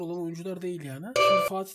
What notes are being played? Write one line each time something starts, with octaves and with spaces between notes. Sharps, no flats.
D5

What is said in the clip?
olan oyuncular değil yani. Şimdi Fatih